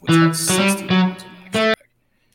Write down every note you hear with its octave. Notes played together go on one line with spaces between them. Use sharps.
E3
F#3
G3
F#3
A3